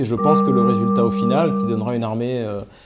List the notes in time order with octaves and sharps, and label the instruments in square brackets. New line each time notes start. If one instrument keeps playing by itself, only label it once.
[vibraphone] G3 A#4 D6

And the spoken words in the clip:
Et je pense que le résultat au final, qui donnera une armée euh,